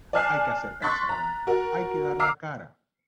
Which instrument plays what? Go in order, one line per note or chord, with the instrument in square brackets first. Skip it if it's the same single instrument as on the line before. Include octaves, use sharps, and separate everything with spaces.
[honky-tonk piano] D5 G#5 A5 F6 F#6 C7
C6 C#6 F#6 A6 B6
A#5
F#4 A#4
A#5 D6 E6 F6 C7